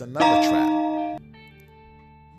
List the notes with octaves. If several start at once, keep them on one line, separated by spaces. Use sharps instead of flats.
D#4 D#5 F5 A#5